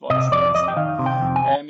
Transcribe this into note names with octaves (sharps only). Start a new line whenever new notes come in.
C3 D#5
F2 D5
F2 D#5
G5
D#3 F5
C3
G5
F2
G#5